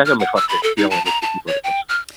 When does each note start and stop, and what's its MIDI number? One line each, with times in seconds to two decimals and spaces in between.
0.06 0.15 89
0.20 0.33 78
0.36 0.47 88
0.49 0.62 83
0.63 0.72 69
0.77 0.87 63
0.90 1.04 81
1.05 1.19 82
1.22 1.39 81
1.47 1.58 73
1.64 1.81 79
1.89 1.98 89